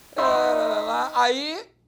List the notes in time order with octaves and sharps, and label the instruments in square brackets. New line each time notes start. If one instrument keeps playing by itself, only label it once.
[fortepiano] D#4 E5 B5 C6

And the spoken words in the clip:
É, aí